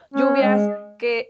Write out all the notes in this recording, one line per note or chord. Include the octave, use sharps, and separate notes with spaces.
C#4
G#3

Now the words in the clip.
lluvias que